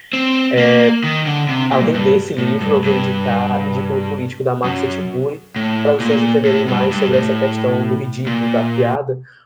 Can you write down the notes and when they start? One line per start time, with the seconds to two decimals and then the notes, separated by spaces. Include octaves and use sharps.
0.13 C4
0.57 A#3
1.04 D#3
1.26 D3
1.49 C3
1.71 A#2
1.94 G2
2.38 A2
2.61 G2
2.85 G2
4.64 F#2
5.56 A2
6.00 A#2
6.45 A2
6.68 G2
6.91 G2
7.13 A2
8.27 A#2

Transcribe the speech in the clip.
É, além desse livro, eu vou indicar Ridículo Político, da Márcia Tiburi, para vocês entenderem mais sobre essa questão do ridículo, da piada,